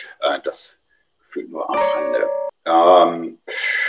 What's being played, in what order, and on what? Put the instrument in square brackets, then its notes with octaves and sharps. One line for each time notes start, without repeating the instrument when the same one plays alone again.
[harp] D5
A#5
C#5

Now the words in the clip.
äh, das nur am Rande. Ähm,